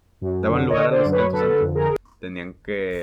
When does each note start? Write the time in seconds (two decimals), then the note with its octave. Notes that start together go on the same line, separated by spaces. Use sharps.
0.21 F#2
0.49 D3
0.70 C#5 D#5
0.77 D3
0.91 C5 D5
1.05 F#2
1.12 B4 C#5
1.33 D3 A4 B4
1.61 F2
1.75 G#4 A#4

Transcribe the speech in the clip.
daban lugar a los cantos santos, tenían que.